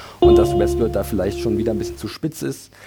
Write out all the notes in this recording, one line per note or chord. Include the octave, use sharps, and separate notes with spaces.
C#2 F4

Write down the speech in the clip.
und dass Westworld da vielleicht schon wieder ein bisschen zu spitz ist,